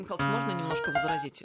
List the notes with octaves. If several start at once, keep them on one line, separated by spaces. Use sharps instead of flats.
C#3
A#4
G6
F5
G#5